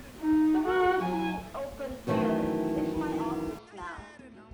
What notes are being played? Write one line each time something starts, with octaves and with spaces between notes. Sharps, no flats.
D#4
F#4
F#3 G#5
F#2 D#3 E3 A3 C4